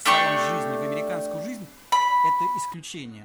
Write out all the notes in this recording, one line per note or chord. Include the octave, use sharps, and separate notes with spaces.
A3 D4 G4 C#6
B5